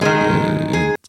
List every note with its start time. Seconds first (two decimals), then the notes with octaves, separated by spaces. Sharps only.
0.01 D#3 G#3 G#4
0.73 G#4